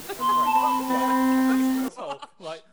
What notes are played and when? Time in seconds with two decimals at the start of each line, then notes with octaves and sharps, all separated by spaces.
0.19 B3 C6
0.45 A5
0.54 C4 B5
0.90 C4 B5